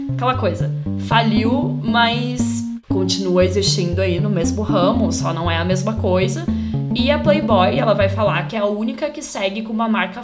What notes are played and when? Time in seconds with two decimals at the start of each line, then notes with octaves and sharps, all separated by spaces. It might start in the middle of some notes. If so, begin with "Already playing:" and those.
Already playing: C#4
0.09 C3
0.34 G2
0.60 D3
0.86 G2
1.11 D3
1.37 G2 B3
1.45 C4
1.52 B3
1.62 D3
1.88 G2 A3
2.13 D3
2.39 G#2 A#3
2.90 G#2 C#4
3.41 F#2
3.67 D3
3.93 F#2
4.18 D3
4.44 F2 C4
4.69 C#3 D4
4.82 C#4
4.94 F2 C4
5.20 C#3
5.45 F#2
5.72 C#3
5.97 F#2
6.22 C#3
6.48 E2 A3
6.74 C#3
6.91 A3
6.99 E2 A#3
7.25 C#3 G3
7.34 G#3
7.42 A3
7.50 G2 A#3
7.75 D3
8.01 G2
8.26 D3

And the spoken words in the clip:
aquela coisa, faliu, mas continua existindo aí no mesmo ramo, só não é a mesma coisa. E a Playboy, ela vai falar que é a única que segue com uma marca